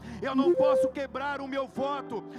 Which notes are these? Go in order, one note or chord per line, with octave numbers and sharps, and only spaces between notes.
C4
F4
C5